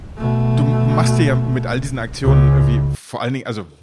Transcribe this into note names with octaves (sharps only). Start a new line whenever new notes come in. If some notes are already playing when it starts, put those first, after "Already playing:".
B2 A3
C#2